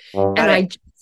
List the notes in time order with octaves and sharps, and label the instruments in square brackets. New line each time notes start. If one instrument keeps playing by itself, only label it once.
[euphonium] G2